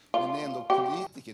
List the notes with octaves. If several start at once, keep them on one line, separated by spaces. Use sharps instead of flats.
F4
G4